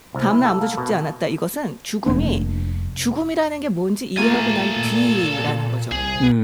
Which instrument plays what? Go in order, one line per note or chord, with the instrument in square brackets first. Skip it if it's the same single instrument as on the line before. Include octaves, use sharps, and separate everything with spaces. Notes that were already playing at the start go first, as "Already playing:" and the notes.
[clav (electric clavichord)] C2
E4
A4
A#3
B2
[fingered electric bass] F1 G2 A#3 D4
[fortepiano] A3 A#3 F4 [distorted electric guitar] A4 G#5
[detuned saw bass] A#2
[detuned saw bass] C2 [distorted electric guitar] G#4